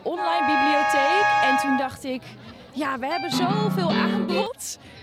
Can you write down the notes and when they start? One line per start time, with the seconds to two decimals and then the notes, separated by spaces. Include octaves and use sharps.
0.18 D#4 C#5 G#5
3.11 G5
3.32 E3 B3 C4 B4
3.47 D#3 F#3 C#4
3.89 G3 A#3 D#4 A4 C#5 D5
4.29 G3 A#4 C5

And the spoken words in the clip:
online bibliotheek. En toen dacht ik, ja, we hebben zoveel aanbod.